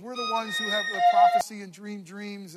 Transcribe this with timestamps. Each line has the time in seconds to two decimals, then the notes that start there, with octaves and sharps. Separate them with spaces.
0.15 D#6
0.48 A#6
0.97 F5